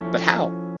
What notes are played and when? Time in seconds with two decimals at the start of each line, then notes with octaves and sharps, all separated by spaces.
0.01 F3 C#4 E4 A4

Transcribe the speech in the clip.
But how?